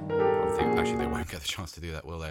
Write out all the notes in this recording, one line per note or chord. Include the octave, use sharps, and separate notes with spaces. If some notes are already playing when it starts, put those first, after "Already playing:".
Already playing: G2 D#3
A#4
G4 A4
G4
A#2 F3 F#4 G#4
F#4